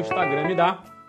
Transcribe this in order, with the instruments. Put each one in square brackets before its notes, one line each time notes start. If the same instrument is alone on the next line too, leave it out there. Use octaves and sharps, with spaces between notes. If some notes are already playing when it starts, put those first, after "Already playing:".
Already playing: [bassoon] A2
[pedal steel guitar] F#4
G4
E4
F#4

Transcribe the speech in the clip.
Instagram me dá,